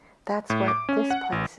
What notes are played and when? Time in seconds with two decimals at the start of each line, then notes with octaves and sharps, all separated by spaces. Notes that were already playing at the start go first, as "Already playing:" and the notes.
0.50 A2
0.68 D6
0.89 C#4
1.11 F#5
1.32 A1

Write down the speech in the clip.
That's what this place